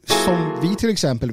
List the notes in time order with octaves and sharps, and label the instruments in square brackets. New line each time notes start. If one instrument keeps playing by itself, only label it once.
[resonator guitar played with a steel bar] F#3 A#3 E4 F4 G#4 A4